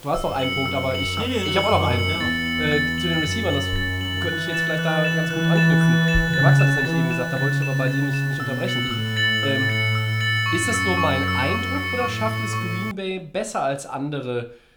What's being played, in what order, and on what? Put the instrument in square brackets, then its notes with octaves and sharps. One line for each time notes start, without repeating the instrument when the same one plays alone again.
[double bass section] F#2 [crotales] E6
[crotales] C#7 F#7
E6
C#7 F#7
E6
C#7 F#7
[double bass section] F#2 [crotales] E6
[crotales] C#7 F#7
[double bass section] E2 [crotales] A6
[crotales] F#7
A6
F#7
[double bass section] F#2 [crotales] A6
[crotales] F#7
A6
F#7
[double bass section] E3 [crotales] F#6
[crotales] A6 E7
F#6
A6 E7
[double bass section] E3 [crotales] F#6
[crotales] A6 E7
F#6
A6 E7
[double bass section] C#3 [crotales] A6
[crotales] E7
[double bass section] E3 [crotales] A6
[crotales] E7
[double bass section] C#3 [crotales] A6
[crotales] E7
A6
E7
[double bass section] B2 [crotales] E6
[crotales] A6 C#7 F#7
[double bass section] A2 [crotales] E6
[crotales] A6 C#7 F#7
E6
A6 C#7 F#7
E6
A6 C#7 F#7
[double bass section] F#2 [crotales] C#6
[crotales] E6 C#7
C#6
E6 C#7
C#6
E6 C#7
[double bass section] A2 [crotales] C#6
[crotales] E6 C#7
C#6